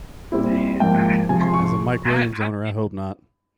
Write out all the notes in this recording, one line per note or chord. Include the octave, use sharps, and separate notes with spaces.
A#2 G3 C4 E4
G#2 F3 A#3 G5
C3 F3 G#3 G#5
C6
C#6